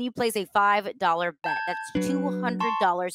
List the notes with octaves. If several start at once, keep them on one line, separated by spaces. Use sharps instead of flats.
A5 G6 G#6
F#3 D4 B4
A5 C6 C#6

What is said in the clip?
you place a $5 bet. That's $200